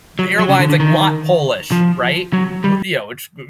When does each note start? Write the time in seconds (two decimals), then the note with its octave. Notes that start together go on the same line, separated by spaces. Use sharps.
0.19 F#3
0.39 F#3
0.49 C#3
0.59 D3
0.70 D3
0.80 D#3
1.72 F3
2.33 F#3
2.64 G3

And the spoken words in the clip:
airlines like LOT Polish, right? You know, which